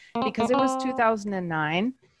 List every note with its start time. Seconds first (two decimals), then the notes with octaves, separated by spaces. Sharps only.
0.15 A#3
0.22 C4
0.40 A#3
0.54 C#4
0.59 C4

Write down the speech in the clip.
because it was 2009